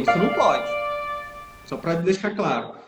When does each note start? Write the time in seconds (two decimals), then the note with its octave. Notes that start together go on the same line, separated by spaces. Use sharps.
0.08 D5 F5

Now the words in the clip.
Isso não pode. Só para deixar claro.